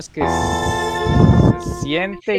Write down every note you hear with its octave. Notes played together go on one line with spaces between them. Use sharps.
E2 F4 A4 A6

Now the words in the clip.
es que se siente